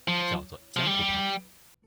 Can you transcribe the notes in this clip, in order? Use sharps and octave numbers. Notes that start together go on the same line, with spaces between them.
F3
F3
G3